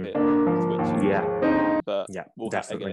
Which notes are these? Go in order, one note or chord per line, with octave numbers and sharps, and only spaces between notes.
D3 A#3 D4
F3
D#2
G#3
D3 C4 D#4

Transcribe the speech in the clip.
a bit twitchy. Yeah, but yeah, we'll definitely.